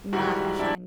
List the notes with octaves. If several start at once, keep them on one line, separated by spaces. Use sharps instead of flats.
G#2 D#3 G3 E4 F#4
D4 E4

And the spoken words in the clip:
nach Erscheinen